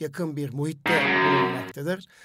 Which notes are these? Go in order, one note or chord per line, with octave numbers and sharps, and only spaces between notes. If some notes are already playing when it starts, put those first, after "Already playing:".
G#2
C#3
F#2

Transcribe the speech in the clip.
yakın bir muhitte bulunmaktadır.